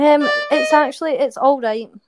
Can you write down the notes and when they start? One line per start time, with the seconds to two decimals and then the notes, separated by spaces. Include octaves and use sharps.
0.22 D5
0.51 D#5